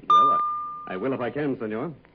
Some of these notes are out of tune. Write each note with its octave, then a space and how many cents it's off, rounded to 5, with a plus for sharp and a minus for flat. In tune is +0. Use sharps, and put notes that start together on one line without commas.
D6 +40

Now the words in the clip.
Well, I, I will if I can, Senor.